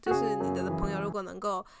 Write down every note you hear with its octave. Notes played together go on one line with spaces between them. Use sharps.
F#4
C#3 G#4
F#2
E3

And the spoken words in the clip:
就是你的朋友如果能够